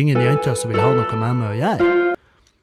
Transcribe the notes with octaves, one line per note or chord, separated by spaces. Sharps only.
A4 B4 G#5
A4 B4 A5
F4 C5